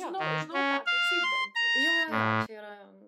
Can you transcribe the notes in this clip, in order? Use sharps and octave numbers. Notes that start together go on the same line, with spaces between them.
D#3
C#4
F5
C6
A#5
A2